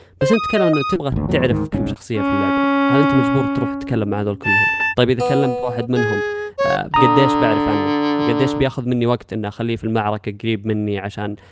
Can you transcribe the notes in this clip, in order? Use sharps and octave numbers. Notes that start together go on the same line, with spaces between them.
C5
D#6
D#5
D#6
G#1 D2
E2 A2 F#3
D2 G#2 D#3
G1 C2 G#2 C#4
C#4
A5
B3
G#4
C#5
D3 A#5 D#6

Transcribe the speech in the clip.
بس أنت تتكلم إنه تبغى تعرف كم شخصية في اللعبة. هل أنت مجبور تروح تتكلم مع هذول كلهم؟ طيب إذا كلمت واحد منهم آه، قديش بعرف عنه؟ وقديش بياخذ مني وقت إني أخليه في المعركة قريب مني عشان